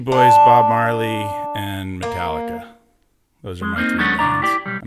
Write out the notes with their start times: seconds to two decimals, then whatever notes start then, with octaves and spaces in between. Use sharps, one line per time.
0.12 D4
2.03 A#3
3.61 G#3
3.76 A#3 C4 D#4
3.98 F#3 G#3 A3 B3 C#4 D4
4.19 C2 F2 A2 D4 D5 A#5
4.42 E4 G4 D5
4.66 B1 G3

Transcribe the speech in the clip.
Boys, Bob Marley, and Metallica. Those are my three bands. I